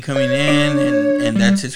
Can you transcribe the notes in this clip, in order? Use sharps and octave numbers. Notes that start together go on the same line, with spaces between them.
C#5
D4 D5
G3